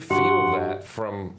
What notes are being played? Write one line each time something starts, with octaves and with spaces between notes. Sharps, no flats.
G2 F#4 F#5 C6